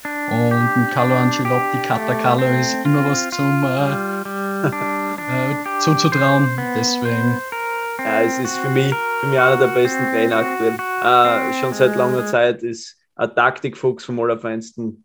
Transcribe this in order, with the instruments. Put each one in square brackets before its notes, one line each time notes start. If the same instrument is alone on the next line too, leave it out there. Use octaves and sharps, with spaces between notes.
[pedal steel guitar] D4
G4
D4
G4
A3
C4
F4
F4
G3
G3
D4
D4
G4
C5
B3
C5
A#4
C4
F#4
A#4
F#4
C4
F#4
F#4
C4
G#3
G#3